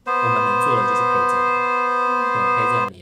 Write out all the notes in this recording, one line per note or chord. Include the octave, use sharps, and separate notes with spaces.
B3 C5